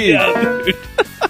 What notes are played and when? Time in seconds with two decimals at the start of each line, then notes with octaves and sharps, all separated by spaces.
0.19 D5
0.27 A#4
0.35 A#3
0.44 B4